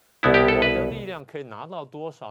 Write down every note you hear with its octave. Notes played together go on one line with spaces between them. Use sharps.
C2 B2 B3 E4
G4
A4
B4